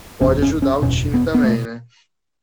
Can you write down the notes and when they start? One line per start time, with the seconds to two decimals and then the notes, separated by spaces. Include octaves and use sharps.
0.21 F#1 E2 B2 C#4
0.42 C#4
0.62 C#4
0.82 F#1 E2 B2 C#4
1.14 B3
1.34 B3
1.44 A3
1.49 B2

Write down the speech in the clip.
pode ajudar o time também, né?